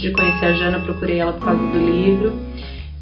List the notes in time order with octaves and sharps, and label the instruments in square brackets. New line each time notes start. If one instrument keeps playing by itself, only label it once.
[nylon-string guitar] G#4 [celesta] C#6 G#6 [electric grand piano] E7
[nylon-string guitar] B2 A3 [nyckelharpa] B3 C#4 [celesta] C#6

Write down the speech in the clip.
de conhecer a Jana, procurei ela por causa do livro.